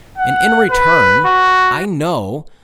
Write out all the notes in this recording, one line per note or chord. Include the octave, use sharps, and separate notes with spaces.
F#5
B4
F#4